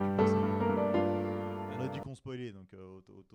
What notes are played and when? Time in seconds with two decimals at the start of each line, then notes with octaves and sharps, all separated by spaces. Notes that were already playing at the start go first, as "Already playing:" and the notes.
Already playing: G2 G3 G4
0.18 G2 A3 A4
0.43 G2
0.60 A#3 A#4
0.69 G2
0.77 D4 D5
0.94 G2 F4 F5